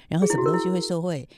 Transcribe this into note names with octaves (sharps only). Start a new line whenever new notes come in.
G#4
E4
F#4
A#4
E4